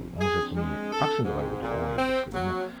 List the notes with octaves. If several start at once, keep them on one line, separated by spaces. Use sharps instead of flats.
G#4
G#3
A4
G#2
A#2
C4
F#3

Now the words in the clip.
音節にアクセントがあることが多いんですけども、